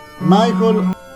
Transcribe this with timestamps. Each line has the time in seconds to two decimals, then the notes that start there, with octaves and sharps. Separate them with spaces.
0.18 F#3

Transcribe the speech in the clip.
Michael